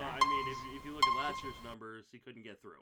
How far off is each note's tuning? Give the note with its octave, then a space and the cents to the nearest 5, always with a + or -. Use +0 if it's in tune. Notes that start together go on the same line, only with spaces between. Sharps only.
C6 +10
C6 +20